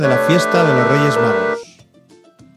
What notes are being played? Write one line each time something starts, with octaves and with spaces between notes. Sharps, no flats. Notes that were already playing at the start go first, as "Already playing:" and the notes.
A3 D4 G4 B4 C#5 E5
A#4
A4
A#4